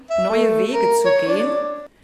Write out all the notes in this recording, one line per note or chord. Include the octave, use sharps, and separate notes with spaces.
E5
A3
A#4
C#5
D4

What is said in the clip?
neue Wege zu gehen,